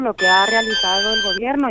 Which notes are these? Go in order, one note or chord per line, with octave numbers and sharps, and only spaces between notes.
A6
G6